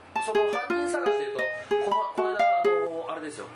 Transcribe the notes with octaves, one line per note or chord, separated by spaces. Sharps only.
A5
G#4
D5
F4
G#4
D#5
G#4
B5
F#4
F5
G#4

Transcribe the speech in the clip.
その犯人探しでいうとこのこの間あのあれですよ。